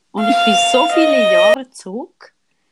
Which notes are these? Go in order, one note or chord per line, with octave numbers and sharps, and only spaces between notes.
F5
D#5